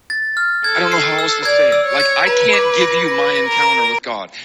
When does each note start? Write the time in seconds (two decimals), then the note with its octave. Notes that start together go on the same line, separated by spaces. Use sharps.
0.10 A6
0.37 F6
0.64 A4 G#6
0.92 C7
1.19 E6
1.45 D5 G#6
1.72 E6
1.86 C#5
2.00 G#6
2.27 B4 A#5
2.53 D6
2.81 A#6
3.08 B4 A#6
3.36 A#6
3.49 A#4
3.62 A#5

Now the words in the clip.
I don't know how else to say it. Like, I can't give you my encounter with God.